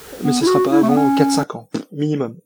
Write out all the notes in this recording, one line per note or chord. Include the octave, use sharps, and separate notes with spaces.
B3
E4
F#4
E4
A3
B3
C#4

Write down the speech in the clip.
mais ce sera pas avant 4-5 ans, minimum.